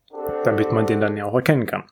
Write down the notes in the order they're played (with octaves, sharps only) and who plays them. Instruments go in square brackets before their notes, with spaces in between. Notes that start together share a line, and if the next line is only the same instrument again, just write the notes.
[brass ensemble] C4 D4 F#4 G4 A4